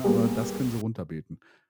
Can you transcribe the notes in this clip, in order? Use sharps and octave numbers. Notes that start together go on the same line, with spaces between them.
G3 A#3 B3 G4 G#4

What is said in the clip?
aber das können sie runterbeten.